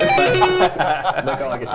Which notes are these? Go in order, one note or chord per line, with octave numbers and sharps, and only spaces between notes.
D#5
G5
F#4
B4
F#4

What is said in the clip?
Ouais. D'accord, ok.